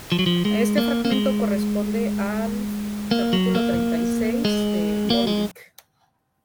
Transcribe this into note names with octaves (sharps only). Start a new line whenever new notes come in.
F3
F#3
F3
G#3
A#3
A#3
G#3
A#3
F#3
A#3
G#3
A#3
G#3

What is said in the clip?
Este fragmento corresponde al capítulo 36 de Moby Dick,